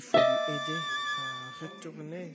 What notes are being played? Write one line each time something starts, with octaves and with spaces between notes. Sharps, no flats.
D#5 E5 D6 A6